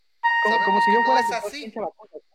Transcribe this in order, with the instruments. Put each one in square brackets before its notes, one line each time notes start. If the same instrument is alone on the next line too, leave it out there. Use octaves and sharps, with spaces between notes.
[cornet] A#5